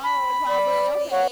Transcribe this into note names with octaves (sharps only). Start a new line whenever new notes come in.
B5
D5
C#5 F#5